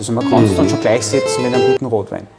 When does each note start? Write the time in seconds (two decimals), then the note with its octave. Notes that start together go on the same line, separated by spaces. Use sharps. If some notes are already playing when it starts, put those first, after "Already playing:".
0.21 C#4
0.37 D#5
0.50 A4
0.64 E4
0.82 G#3
1.00 G#2
1.13 C5
1.26 A4
1.39 B4
1.54 G4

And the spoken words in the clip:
Also man kann es mhm. dann schon gleichsetzen mit einem guten Rotwein.